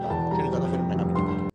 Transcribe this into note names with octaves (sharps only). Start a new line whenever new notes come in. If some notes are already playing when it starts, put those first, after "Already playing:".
Already playing: E1 G5
E2 A5
G3 A#5
F2
C3
F1
G2 C6